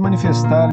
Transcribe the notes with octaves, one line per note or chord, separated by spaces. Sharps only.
A#2
A#2
A#3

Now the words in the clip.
manifestar